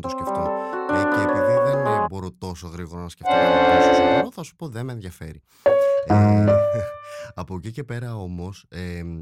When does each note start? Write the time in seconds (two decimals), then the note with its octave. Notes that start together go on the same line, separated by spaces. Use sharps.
0.04 C4
0.27 G3
0.45 A4
0.73 F#4
0.89 D4
1.12 B3
1.28 C#5
1.57 C#6
1.73 G#4
1.85 G#3
3.26 F2 C#4 D4 C5 F#5
5.66 C#5
6.10 G#2
6.48 D5